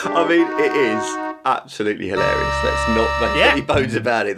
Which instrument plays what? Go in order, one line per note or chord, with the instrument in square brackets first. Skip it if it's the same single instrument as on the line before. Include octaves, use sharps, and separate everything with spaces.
[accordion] G#3 D4 G4
D#4 F#4
[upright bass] C#2 [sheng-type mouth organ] D5 A#5 E6
[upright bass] A2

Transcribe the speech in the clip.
I mean, it is absolutely hilarious. Let's not make Yeah. any bones about it.